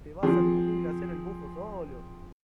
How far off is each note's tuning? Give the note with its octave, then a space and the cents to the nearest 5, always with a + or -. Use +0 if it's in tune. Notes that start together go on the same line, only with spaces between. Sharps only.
F3 +0 C4 +0 G#4 +0